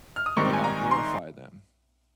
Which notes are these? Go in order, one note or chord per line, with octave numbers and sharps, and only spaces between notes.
F6
D#6
G#2 D#3 G3 C4 D#4 C#6
G#5
A#5
C6